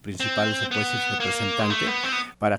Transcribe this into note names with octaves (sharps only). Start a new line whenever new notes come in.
C4
B3
A#3
G#3
A3
B3
C4
B3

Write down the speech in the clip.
principal, se puede decir, representante para